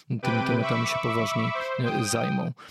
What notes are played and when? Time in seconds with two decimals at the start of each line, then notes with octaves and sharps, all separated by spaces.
0.22 C3 B4 G5 D6 D#7
0.61 E5 B5 C#6 D6 E6
1.54 C5
1.84 G5 D#6